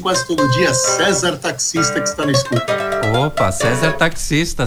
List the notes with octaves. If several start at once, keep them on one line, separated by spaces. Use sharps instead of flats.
C5
C5
B2 G3
D3 G3
C#5
C#5
C5
D#5
E5
D3 G3 D#5
E5
E5
E5
F5
E5
C#3 F#3 A3 D5
C#5